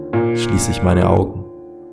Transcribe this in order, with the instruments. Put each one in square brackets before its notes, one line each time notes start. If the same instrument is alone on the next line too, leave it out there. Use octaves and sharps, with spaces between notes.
[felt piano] A#2